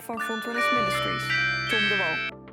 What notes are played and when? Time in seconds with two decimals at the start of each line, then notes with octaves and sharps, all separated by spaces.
0.17 D6 F#6 A6
0.54 D5 F#6 A#6 D7
0.92 E6 A6 C7
1.30 G6 B6 D7 F7
1.67 G#6 C#7 E7 G7